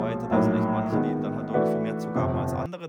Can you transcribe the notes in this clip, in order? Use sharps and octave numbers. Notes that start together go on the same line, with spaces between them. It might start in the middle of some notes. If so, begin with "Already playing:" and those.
Already playing: B1 A#2 F3 G#3
A#1 A2 F#3 A#3 D#4
D#3 G#3 B3
E3 A3 D4 F#4 B4
G1 F2 C3